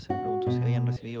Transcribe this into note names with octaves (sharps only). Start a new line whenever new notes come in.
F#4
B2